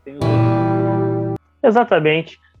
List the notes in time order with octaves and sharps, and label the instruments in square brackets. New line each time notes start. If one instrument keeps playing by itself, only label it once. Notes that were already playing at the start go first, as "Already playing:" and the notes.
[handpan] A#2 G4 [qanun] E3 [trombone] G3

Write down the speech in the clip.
Tem os dedinhos. Exatamente.